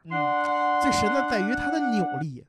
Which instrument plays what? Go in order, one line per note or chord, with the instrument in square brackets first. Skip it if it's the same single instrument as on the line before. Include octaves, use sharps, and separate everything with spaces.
[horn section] D4 F#5 [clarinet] C6